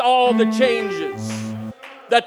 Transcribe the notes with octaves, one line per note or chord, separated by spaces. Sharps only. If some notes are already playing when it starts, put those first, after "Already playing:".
A3
G4
A2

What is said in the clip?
all the changes that